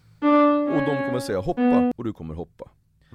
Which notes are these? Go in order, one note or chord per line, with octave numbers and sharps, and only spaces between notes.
D4
C#4
B3